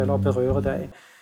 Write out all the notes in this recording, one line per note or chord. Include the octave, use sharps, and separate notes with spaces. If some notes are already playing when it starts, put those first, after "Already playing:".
Already playing: G2
G2
F#2